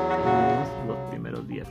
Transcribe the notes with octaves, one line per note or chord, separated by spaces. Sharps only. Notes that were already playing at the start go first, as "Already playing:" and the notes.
Already playing: E2 F#3
F#4
C#3 F#4
F#3
F#3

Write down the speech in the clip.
al menos los primeros días.